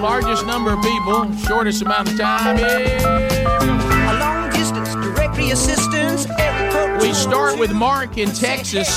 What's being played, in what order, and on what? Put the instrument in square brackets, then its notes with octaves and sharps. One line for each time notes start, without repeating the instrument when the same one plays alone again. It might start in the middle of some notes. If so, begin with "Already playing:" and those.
[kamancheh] C#6
C6
[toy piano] B4 C#5 E5 F5 G5 G#5
[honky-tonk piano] C3
[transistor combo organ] B2
C4
D6
C#4
E5
G4
G2
G#4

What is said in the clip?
Largest number of people. Shortest amount of time. Yeah, we go. A long distance directory assistance. We start with Mark in Texas.